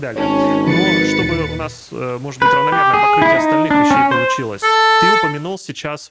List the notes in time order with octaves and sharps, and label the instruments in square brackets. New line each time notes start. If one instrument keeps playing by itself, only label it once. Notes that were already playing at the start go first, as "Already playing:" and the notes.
[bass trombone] G#1 [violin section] C#4 [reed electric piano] C#5 A5
[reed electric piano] F3 [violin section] B4 A6 C#7
[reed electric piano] D#2 A#2
[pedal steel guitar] B4
G4
G#4
E4
D#4
D4
C#4
C5
[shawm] A4